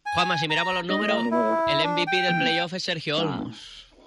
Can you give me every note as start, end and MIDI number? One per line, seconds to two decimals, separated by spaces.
0.06 0.43 80
0.50 0.80 82
0.89 1.16 75
1.17 1.28 82
1.31 1.82 64
1.84 2.03 62
2.07 2.62 79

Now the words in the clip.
Juanma, si miramos los números, el MVP del playoff es Sergio Olmos.